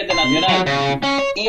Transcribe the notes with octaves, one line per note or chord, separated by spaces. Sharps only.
C6
F#3
C#3
C#4
C#5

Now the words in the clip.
internacional. Y